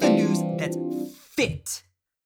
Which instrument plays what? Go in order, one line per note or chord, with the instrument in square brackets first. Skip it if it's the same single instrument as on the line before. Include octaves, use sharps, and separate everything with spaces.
[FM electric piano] E3 G3 C4 D4 F4